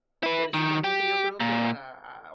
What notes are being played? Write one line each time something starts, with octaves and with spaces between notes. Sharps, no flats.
E4 B4
D#3
G4
A#2